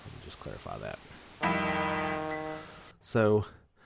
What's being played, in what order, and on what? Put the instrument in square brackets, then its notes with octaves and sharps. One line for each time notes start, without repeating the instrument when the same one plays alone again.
[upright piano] C2 F2 B5 [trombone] D#3
[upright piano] B6